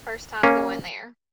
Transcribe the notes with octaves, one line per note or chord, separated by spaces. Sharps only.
A#3 C#4